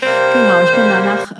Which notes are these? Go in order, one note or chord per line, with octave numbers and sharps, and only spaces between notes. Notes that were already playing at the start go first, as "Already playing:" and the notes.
C3 G3 A#3 C5
C3 G3 A#3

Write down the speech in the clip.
Genau, ich bin danach